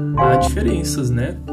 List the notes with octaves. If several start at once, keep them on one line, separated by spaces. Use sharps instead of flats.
G4 C5 F5 G#5 C6